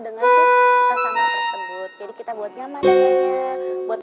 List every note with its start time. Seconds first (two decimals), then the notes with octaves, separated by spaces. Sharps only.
0.22 B4
0.97 E6
1.16 A#5
2.83 F#4 C5 D#5 F#5